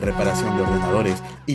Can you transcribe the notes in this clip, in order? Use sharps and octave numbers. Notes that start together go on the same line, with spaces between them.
F#3